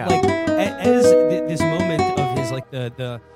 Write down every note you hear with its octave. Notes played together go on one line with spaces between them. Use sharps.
F#4
F#4
E4
D#4
C#4
B3
D#4
E4
E4
F#4
F#4
E4